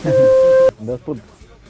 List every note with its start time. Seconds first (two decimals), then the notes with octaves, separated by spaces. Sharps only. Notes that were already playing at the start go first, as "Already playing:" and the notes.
0.04 C5